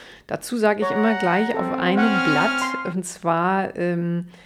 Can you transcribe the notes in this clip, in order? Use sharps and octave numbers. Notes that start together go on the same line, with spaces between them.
C#5 F#5 A#5
C4 A4
C#4 F#5 F6
C6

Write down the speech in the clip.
Dazu sage ich immer gleich auf einem Blatt. Und zwar, ähm,